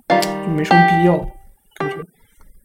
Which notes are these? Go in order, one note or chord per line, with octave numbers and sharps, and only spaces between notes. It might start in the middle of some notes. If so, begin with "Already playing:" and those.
D#3 G3 D#4 F4
G4
G4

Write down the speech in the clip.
就没什么必要，感觉。